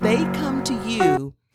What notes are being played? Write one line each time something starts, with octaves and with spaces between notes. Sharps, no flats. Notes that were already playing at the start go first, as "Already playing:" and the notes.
Already playing: F#1 F#2 F#3 A#3
F#4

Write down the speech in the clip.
they come to you